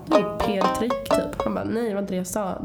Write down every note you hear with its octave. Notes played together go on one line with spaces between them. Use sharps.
E3 G#3 D#5
G3 A#3
C4 D#4
C#5
D4 E5
C#5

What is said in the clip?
Det är inget PR-trick typ. Han bara, nej det var inte det jag sa.